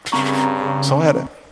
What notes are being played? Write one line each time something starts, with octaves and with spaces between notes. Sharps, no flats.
G2 C#3 C4 A#5 C#6